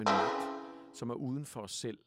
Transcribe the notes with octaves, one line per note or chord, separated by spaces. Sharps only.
C#3 E3 C4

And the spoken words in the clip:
en magt, som er uden for os selv.